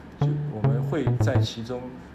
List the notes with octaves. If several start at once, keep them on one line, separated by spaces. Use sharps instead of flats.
D3
C#3
B2
A2
A2